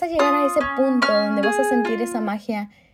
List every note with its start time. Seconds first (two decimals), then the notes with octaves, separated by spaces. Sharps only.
0.19 F4 D#6
0.61 C#4
1.02 C#4 F6
1.43 G#4
1.85 F4